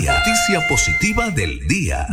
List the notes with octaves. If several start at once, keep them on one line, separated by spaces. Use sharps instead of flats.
F5
C7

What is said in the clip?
La noticia positiva del día.